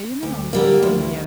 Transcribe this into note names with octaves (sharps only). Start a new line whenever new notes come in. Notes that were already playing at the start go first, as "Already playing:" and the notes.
D2
D3 G3 A#3
D2